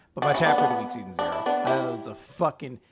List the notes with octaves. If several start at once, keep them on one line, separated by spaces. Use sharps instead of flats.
D4 F#4
C#4 E4
B3 D4
B3
B3
D4
E4
B3 D4
E4 G4